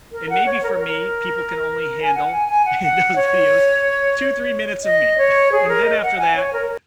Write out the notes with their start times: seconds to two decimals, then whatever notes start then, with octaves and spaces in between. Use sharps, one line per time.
0.12 A#4
0.30 F#5
0.46 C#5
0.63 A#4
0.71 C#5
0.78 A#4
2.02 G#5
2.15 F#5
2.32 G#5
2.49 G#5
2.65 F#5
2.82 F#5
3.16 C#5
4.84 D#5
5.18 C#5
5.52 G#4
5.68 A#4
5.85 D#5
6.02 F#5
6.19 G#5
6.36 C#5
6.53 A#4